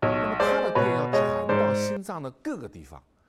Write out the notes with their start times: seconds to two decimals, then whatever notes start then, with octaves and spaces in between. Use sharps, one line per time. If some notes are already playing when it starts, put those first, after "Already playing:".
0.02 B1 C#5 D#5
0.40 G#3 C5 D5
0.75 B2 B4 C#5
1.13 G#3 C#5 D#5
1.49 G#2 C5 D5